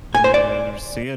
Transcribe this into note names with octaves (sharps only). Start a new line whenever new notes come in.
G#5
C5
D5